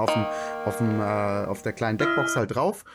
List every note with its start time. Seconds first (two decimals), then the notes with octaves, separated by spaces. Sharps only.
0.08 D#3 A#3
2.00 E4 D#5 F6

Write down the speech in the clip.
auf dem, auf dem, äh, auf der kleinen Deckbox halt drauf.